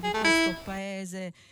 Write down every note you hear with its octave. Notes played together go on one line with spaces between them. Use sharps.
G#4
A3
E4